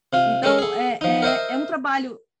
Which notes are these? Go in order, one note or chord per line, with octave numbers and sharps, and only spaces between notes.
C3 F4
G#3 C#4 A4 A#4
G#4 A4
F3 D#4
A#4 C5 D#5 E5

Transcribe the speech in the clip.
Então, é, é, é um trabalho